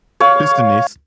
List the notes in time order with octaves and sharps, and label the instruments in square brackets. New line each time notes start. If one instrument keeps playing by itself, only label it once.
[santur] C#5 F5